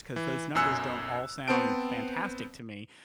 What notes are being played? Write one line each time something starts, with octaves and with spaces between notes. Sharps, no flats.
E3
B1 F#2 G#5 E6 F#6 C#7
B3 C4 C5 A5 D7